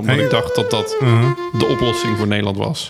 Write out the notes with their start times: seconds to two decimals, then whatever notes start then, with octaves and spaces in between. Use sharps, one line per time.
0.18 C5
0.27 B4
0.48 B4
0.69 A4
0.90 A4
0.98 G#4
1.05 F4
1.21 F4
1.36 F4
1.52 F4